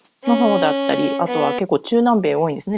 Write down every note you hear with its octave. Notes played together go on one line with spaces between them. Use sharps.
C#4
B3